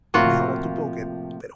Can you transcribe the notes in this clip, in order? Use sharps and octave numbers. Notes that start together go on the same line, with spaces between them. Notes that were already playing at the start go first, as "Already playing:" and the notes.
A2 C3 F3 A#3 F4 F#4